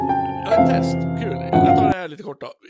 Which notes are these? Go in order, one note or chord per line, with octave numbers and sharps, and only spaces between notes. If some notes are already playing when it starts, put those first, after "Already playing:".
Already playing: F2 C#3 F#3 G#5 A5
G5
E5
F2 C3 E3 F5
G#1 F#2 D3 F3 F#5
F5